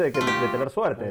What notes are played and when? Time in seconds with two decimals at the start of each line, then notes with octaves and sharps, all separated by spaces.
0.14 F4
0.21 A3
0.27 G4